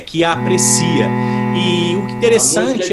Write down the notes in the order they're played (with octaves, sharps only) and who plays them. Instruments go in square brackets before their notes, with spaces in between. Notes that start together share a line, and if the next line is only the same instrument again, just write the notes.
[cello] B2 G#3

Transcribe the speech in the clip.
que a aprecia. E o interessante